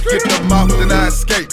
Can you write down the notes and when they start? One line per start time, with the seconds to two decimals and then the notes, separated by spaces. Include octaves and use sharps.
0.25 A#3 C4 D4
0.43 F#3
0.69 G2 A#3 F#4 A#4
0.89 F#2 D3 D#4 C#5